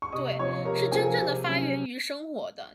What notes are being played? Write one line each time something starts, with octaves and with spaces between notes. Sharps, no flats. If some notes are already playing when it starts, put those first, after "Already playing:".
C#6
C3 D#5 D#6
F3 C4 C#5 C#6
C3 A#4 A#5
F3 C4 G#4 G#5
C3
F#3 C#4